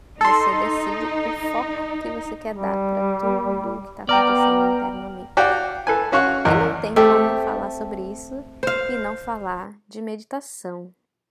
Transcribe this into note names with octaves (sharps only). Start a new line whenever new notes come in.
D#4 A4 C6
G3
B3 D5 G5 A#5 F6
F#4 G4 D5 F5 G5
A4 B4 G#5
C#4 F#4 F5 C#6 F#6
A1 E2 A#4 D#5 F#6
A3 C4 G4 A4
C5 F5